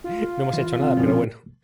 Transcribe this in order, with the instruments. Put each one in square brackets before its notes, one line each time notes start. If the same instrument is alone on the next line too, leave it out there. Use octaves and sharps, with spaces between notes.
[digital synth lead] F4
[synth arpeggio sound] E3
[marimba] B2 D3 C4
[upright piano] A#1 B3 C#4 [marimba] F3